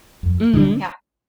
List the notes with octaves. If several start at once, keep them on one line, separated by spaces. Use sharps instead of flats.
F2
D3 G3 D4